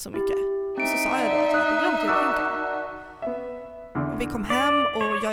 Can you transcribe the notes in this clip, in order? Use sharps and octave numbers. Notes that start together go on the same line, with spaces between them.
E4 G4
C4 D#4 E5 D7
D3
D#6 F#6
D4 F#4 A#4 E6 F#6
B3 E5
E2 D3
D5
C#5